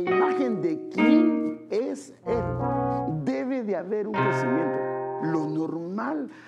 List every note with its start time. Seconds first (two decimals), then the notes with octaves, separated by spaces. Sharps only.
0.07 F#4 D#5
0.98 A#3 D#4
2.25 B1 F2 F3
2.60 B3 C#4
4.14 C3 F3 D#4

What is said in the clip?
imagen de quién es Él. Debe de haber un crecimiento. Lo normal